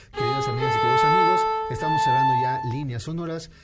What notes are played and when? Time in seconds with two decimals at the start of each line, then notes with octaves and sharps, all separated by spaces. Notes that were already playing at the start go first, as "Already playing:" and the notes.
0.14 G#4
0.59 A4
1.79 A5